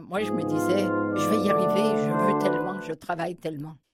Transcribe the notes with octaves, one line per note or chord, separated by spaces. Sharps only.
G#2 F3 B3 G#4
F4
F4
D5
D2 D3 A3 D4 D5
C5
B4